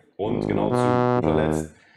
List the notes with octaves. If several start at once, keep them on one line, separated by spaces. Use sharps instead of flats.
G#1
B2
D#2